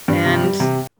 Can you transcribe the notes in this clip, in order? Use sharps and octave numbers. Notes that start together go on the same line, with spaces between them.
G2
C3
G3
C3